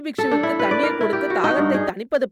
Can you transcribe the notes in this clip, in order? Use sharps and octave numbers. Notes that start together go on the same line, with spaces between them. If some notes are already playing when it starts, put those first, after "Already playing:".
A4
D4
E4
B4
D5
A#4
E4
G4
F#4
D#4
G2
G#4